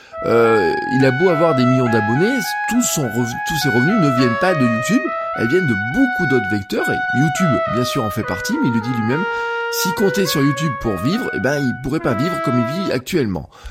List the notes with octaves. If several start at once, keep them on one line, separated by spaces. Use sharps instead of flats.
E5
G#5
G#5
F#5
E5
E5
G#5
F#5
G#5
E5
F#5
G#5
F#5
E5
C#5
D#5
E5
F#5
F#5
F#5
F#5
E5
D#5
B4
A#4
G#4
A#4
B4
C#5
C#5
D#5
F#5
F#5
E4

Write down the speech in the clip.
euh, il a beau avoir des millions d'abonnés, tous, son ses revenus ne viennent pas de YouTube, elles viennent de beaucoup d'autres vecteurs, et YouTube, bien sûr, en fait partie, mais il le dit lui-même, s'il comptait sur YouTube pour vivre, eh ben, il pourrait pas vivre comme il vit actuellement.